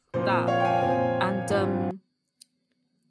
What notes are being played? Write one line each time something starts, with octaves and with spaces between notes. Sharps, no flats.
A#2 F3 C4 C5
C#5 F5
G5
F5 G#5
A#2 F3 C4
G#1 G2 G3 C4 F4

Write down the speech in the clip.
that, and um,